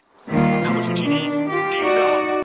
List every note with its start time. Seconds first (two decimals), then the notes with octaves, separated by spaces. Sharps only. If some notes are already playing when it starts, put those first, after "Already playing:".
0.30 D#2 D#3 G3 F4
0.67 B2 F3 A3
1.04 D#3 D4
1.49 F4 G4
1.81 D#4 F#4 D5